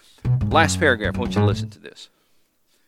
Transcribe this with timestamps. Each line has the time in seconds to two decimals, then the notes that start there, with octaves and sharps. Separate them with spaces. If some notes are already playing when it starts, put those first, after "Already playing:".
0.25 B2
0.41 G#2
0.51 G#2
0.62 F#2
1.04 F#2
1.14 F#2
1.25 F#2
1.36 G#2
1.51 A2